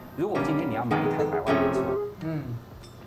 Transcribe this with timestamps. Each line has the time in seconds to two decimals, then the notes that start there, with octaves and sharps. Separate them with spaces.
0.35 F#2 D3 G3 A#3 C#4
0.91 F2 C3 D#3 G#3 B3 G#4
1.05 G#4
1.19 A4
1.33 G#4
1.46 F2 C3 F3 A3 C#4 G#4
1.61 G#4
1.75 G4
1.88 G4
1.96 G#4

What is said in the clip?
如果今天你要买一台百万名车，嗯。